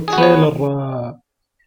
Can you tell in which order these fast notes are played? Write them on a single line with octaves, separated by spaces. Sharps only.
G#4 F#4 B3 C#5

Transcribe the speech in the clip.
trailer آه،